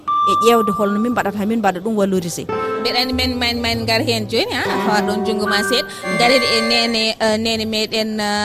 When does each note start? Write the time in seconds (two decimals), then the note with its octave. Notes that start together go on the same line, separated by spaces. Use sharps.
0.08 D6
2.49 C4 A4
3.13 E2
3.73 A2
4.65 G3 D#4 F#4
5.46 D6 F#6 G6
6.03 C#5 D5 G5 C7